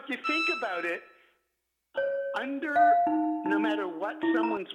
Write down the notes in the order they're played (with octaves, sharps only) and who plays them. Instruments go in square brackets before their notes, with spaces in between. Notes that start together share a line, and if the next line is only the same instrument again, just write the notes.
[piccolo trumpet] E6
[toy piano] C#5
F5
D#4
D#4
E4
A#5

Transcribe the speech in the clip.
if you think about it, under no matter what someone's